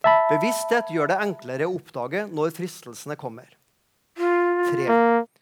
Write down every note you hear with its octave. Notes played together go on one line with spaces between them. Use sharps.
E5 A5 B5
F4
A#3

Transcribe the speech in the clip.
Bevissthet gjør det enklere å oppdage når fristelsene kommer. Tre.